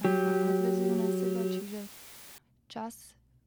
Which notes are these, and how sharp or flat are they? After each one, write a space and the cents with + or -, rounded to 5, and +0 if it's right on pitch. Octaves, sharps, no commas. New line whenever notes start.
F#3 +0 G4 +0